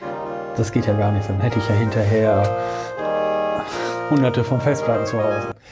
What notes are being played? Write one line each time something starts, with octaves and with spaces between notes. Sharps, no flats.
D#2 C#3 G3 F4
D#4
F4
F2 C#3 G3 G#4
G#4
A#2 G3 A#4
C5
A#2 F3 C5
D#2 D#3 G3 G#4
A#2 F3 A#4
D#2 D#3 G3
G#4
C5
C#5
A#2 G3 D#5
G#5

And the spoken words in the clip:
Das geht ja gar nicht, dann hätte ich ja hinterher hunderte von Festplatten zu Hause.